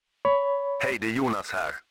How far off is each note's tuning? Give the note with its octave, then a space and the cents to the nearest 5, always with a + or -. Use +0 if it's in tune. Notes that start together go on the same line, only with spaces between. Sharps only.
C#5 +20 B5 +0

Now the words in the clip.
Hej, det är Jonas här.